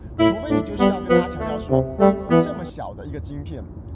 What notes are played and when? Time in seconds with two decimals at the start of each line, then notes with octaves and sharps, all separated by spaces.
0.19 A2 E4
0.49 A2 D4
0.79 G3 B3
1.09 F3 B3
1.40 A3
1.70 C3
2.00 G3 A3
2.30 E3 B3